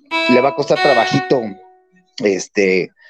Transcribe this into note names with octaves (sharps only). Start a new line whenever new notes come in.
E4
F#4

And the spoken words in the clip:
le va a costar trabajito, este,